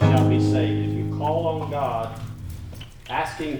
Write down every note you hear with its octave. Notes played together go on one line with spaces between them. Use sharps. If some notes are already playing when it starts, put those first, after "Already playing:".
G#2 D#3 B3 C4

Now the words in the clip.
shall be saved. If you call on God, asking